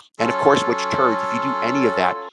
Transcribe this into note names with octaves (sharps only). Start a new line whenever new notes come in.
F#3 C#4 F4 A4